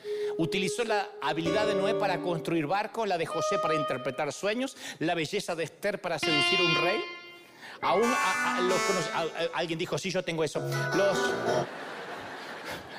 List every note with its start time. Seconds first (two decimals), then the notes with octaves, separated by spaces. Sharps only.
0.04 G#4
1.45 D#3 D4 G4 C#5
3.31 D#5
6.23 F4
7.83 G#4 C#5 C6
8.03 D4 G5 C#6
8.34 B3 D#6 F#6
8.69 A3 G4
10.55 C#2
10.72 G#4 B4 E5
10.92 F#4 A4 C#5 D5
11.12 G3 B3 C#4 D4
11.28 A#1
11.46 B1 F2 A#2 C#3 F3 G#3